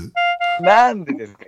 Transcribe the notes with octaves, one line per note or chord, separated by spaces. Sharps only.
F5
F5
F5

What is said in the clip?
う。なんでですか？